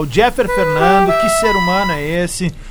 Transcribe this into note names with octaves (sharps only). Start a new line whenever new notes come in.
B4
G4
E5
B5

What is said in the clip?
O Jeffer Fernando, que ser humano é esse?